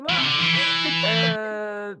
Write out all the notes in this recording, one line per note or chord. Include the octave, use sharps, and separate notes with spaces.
E3
C3
D3
E3
E3